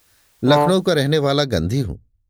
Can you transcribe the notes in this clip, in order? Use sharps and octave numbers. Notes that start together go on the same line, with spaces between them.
D3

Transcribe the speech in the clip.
लखनऊ का रहने वाला गंधी हूँ।